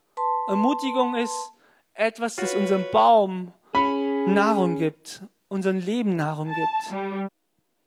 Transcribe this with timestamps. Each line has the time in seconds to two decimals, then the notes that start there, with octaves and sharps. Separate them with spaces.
0.17 B4 A5 C6
2.38 F4 F#4 B4 C#5 F#5
3.75 C#4 G#4 B5
6.48 A5
6.90 G3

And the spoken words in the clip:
Ermutigung ist etwas, das unserem Baum Nahrung gibt, unserem Leben Nahrung gibt.